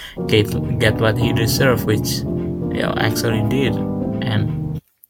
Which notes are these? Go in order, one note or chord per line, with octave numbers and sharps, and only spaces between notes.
F2 C#3 F#3 A#3
F1 D#2 D#3
B1 B2 F#3 B3 D4
E1 D2 C#3 F#3
F2 D3 G3 A#3 C#4
E1 D2 C#3 F3 G#3
F2 C3 F3 A3 D4
E2 C#3 F3 A#3 D4
A#2 F#3 A3 D4
C#2 B2 G#3 B3 E4
G#2 D#3 G3 B3 D4
A2 E3 G3 C4
F1 D#2 D#3